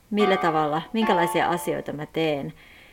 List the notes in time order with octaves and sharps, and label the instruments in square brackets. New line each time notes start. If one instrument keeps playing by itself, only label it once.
[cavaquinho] G#4 C5 F#5 D6
F4 D5 A5 C#6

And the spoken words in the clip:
Millä tavalla, minkälaisia asioita mä teen,